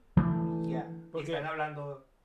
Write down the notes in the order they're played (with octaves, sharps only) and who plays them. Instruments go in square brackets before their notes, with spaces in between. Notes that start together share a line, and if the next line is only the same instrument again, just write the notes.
[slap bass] E3 A3 D4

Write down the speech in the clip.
Y ya. Y están hablando,